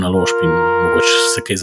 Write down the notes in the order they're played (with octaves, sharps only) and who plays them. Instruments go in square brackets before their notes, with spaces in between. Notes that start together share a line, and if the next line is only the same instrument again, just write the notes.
[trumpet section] F4 A#4